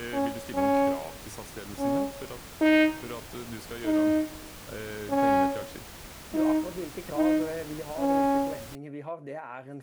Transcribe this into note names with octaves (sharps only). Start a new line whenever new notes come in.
C#4
C#4
C#4
D#4
D#4
C#4
D#4
D#4
C#4